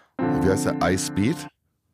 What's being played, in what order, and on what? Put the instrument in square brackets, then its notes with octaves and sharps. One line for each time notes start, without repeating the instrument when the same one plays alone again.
[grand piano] D3 F3 C4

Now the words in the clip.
wie heißt der, iSpeed?